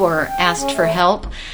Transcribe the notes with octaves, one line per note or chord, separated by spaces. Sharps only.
F#2
G5
G#4
C#4
A3